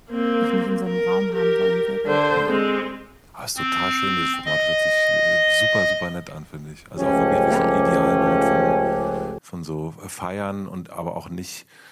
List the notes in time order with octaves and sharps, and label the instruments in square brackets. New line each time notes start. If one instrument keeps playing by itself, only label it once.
[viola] A#3 C4
A#4
G4 A#4
D3 C5
G#3 C4
[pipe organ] C4
D#5
[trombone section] C#2 F3 A3 C#4 G4